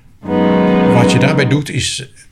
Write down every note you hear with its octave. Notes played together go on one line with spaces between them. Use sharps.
F#2 D#3 G#3 B3 D#4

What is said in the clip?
wat je daarbij doet is